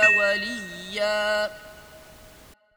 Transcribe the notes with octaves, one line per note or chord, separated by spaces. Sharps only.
A#6 E7